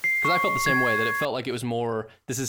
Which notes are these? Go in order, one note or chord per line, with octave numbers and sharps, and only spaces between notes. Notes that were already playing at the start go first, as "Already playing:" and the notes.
C7
C#6
G#6